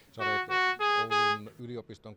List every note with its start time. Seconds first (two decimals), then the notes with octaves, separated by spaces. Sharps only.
0.20 F#4
0.50 F#4
0.80 G#4
1.11 G#4